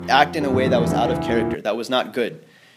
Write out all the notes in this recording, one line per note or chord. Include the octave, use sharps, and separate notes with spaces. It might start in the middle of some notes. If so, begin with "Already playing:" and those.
Already playing: F2 F3
G2 G3
A2 A3
F2 F3
E2 E3
D2 D3
E2 E3
E2 E3
A#2 A#3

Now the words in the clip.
Act in a way that was out of character, that was not good